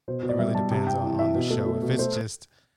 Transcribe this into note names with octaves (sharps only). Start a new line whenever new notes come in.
B2 C5
B2
D5
G3 E5
G3 A5
C3 A5
C3 G5
E3
E3 E5
B2
A3
A3
B2
A3 C5